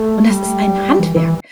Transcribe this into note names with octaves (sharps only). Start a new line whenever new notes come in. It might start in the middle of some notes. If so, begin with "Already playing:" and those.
Already playing: A3
G3
E3
E3